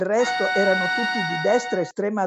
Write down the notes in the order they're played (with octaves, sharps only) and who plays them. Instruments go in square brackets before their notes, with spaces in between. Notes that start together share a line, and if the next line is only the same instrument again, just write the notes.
[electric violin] F#5 A#5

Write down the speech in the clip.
resto erano tutti di destra, estrema